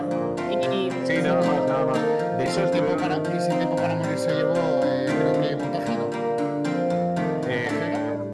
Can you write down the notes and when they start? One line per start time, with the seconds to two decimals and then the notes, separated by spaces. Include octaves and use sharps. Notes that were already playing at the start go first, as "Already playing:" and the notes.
Already playing: D3 F3
0.11 A#2
0.37 A3 C4 F4
0.63 C3
0.90 G3 C4
1.16 F3
1.42 A3 C4 D#4
1.67 D#3
1.94 A#3 D#4 A4
2.19 F3
2.46 C4 F4 A4
2.72 G2
2.98 D#3 A3
3.25 F3
3.50 C4 D#4
3.77 A2
4.03 G3 C4
4.29 C3
4.55 G3 C4 F4
4.82 G2
5.07 D#3 A3 C4 F4
5.34 D3
5.59 G3 A#3
5.86 A#2
6.12 G3 A#3
6.38 D3
6.64 F3 C4
6.90 F2
7.16 C3 D#3 A3
7.43 A2
7.69 A3 D4 A4
7.95 A2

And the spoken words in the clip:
acuerdo, no, no. Y, Sí, nada no. más, nada más. De y, hecho, sin tiempo para, y sin tiempo para morir se llevó, eh, creo que montaje, ¿no? eh, ¿Montajera?